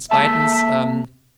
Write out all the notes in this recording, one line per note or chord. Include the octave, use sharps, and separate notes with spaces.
A#3 A4 E5 A5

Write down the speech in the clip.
Zweitens, ähm,